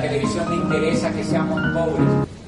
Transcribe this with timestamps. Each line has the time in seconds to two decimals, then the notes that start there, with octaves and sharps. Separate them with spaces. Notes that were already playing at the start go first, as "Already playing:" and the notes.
Already playing: C2 C3
0.23 G#2 C6
0.47 D#6
0.58 D#3 F#3
0.66 D#6
0.70 F6
0.93 G#2
1.29 D#3 F#3
1.57 F6
1.64 D#2 F#6
1.99 C#3 F3 G#3